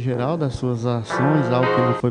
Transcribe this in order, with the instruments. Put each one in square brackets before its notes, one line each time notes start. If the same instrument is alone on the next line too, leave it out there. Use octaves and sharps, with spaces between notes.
[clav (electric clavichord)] C#2
[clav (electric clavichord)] E3 G3 A3 [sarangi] F3
[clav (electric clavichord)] D#4 F#4 [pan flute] G#4 [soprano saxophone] C5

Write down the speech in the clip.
geral das suas ações, algo que não foi